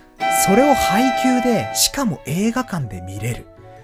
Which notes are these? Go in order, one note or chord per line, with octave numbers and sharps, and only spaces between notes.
E5 G5